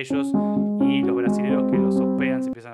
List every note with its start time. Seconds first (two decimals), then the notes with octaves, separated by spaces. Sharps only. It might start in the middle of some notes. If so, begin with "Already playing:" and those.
0.10 C#4
0.34 G#3
0.56 G#3
0.80 C#4
1.03 F#4
1.26 G#3
1.49 C4
1.73 G3
1.96 C4
2.18 C4